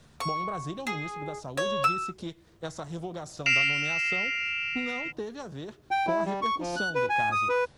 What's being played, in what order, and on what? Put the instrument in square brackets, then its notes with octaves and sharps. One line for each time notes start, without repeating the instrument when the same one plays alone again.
[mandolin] C#6
G#4
C#5
E6
[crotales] F6 A#6 C7 D7 E7 F7
[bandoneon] G5
E4
G3
C#6
F3
F#6
B4
G#5
D#6
B4